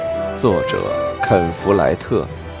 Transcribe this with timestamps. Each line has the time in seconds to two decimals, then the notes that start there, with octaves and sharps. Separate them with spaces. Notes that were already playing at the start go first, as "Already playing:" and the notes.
Already playing: E5
0.14 G3 D4 F#4
0.49 C5
0.85 A3 C4 F#4 D5
1.20 G5
1.57 A3 D4 G4 A5